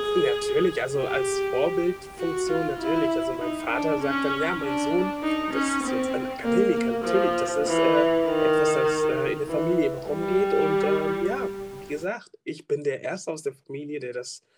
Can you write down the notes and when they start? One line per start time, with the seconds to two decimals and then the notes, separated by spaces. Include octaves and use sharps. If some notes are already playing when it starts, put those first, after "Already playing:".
Already playing: G#4
0.97 G4
2.18 F#4
2.49 F4
2.80 E4
3.40 D#4
3.70 D4
4.00 C#4
4.62 D4
5.22 D#4
5.53 C#4
5.84 C4
6.44 A#3
6.74 A#3
7.05 F3
7.66 E3
8.26 D#3
9.48 E3
10.09 G3